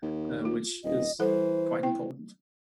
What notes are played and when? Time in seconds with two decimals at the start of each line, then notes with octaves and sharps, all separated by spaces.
0.03 D#2
0.45 F4
0.84 D#1 D#5
1.20 E3 G3 A4 C5 F#5
1.83 E4 G5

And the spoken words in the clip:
uh, which is quite important.